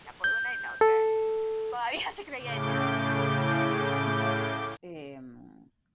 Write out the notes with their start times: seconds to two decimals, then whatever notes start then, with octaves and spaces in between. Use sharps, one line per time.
0.24 G6
0.81 A4
2.38 A2 C#3 D6 G6